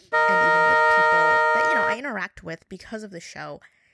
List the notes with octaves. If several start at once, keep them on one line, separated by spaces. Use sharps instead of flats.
A#4 D#5